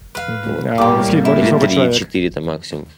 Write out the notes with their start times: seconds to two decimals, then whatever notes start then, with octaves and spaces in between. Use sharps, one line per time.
0.15 B4 F5
0.78 A2 G3 A#3 G4 D6
1.25 E4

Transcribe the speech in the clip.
Вот. А в скейтборде Или сколько три, человек? четыре там максимум.